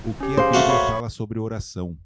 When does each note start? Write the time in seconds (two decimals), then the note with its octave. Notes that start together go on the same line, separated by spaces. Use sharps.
0.20 C#4 G4
0.37 G#4 C5 F5
0.54 A3 A#3 F#4
0.69 C#5 B5 C#6